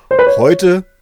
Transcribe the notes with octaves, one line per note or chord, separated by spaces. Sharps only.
C5
B4
C#5